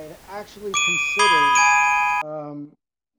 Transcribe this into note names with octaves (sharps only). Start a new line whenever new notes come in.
D6 D7 D#7
B5 D6 D#6 G#6 C7 G7
G#5 G#6 D7 D#7